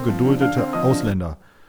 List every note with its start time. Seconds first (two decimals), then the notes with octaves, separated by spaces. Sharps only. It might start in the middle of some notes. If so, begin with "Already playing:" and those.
Already playing: C4
0.08 F3
0.26 D3
0.41 D3 F5 F6
0.57 C4
0.73 F3 D#5 D#6
0.90 D3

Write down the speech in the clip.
geduldete Ausländer